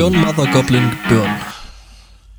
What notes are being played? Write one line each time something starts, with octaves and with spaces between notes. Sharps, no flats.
G#2
F#2
G#2
F#2
G#2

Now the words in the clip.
Burn Mother Goblin, burn.